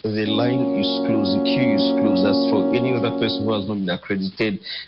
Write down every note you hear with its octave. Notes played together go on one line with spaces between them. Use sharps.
A#2 F#3 A#3 C#4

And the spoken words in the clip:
the line is closed, the queue is closed. As for any other person who has not been accredited,